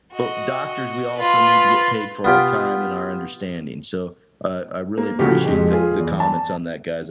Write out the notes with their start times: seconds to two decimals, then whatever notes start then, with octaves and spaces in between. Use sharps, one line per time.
0.12 F#4 D#5
1.13 F4 B4
2.24 B3 F4 G4
4.97 A#3
5.19 A2 C#3 F3 F#4 G4
5.44 F2 G#3 G4
5.71 F4 G#4
5.99 E2
6.20 A5